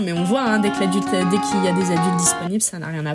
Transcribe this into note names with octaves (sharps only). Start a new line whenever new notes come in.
C4
C#4
F4
F#4
F#4
G#4
G#4
A#4
A#4
G#4
F#4
F4